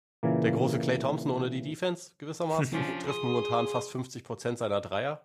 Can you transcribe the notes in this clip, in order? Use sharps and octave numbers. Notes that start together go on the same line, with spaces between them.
A#2 C#3 E3 A#3
F3 C#4 D4
G#4 C6 D#6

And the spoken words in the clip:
der große Clay Thompson ohne die Defense gewissermaßen, trifft momentan fast 50 Prozent seiner Dreier,